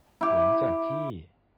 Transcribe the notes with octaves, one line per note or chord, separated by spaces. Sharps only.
E4 G4